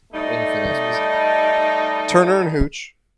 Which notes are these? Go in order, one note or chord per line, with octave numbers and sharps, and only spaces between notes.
G3 A3 D#4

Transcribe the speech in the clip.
anything else besides Turner and Hooch.